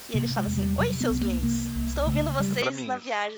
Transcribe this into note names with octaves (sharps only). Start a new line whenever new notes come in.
C3 A#3
G#3
E2
G3
C3 F#3
B3
C2
A#3
C3 A#3
C2
C#3 A3
G3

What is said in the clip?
E ele fala assim: Oi, seus lindos. Estou ouvindo É vocês mim na viagem.